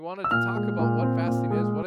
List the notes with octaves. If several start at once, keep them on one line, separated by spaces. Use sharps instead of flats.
E6
A#2 F6
G#3
A#2
C4
A#2
G#3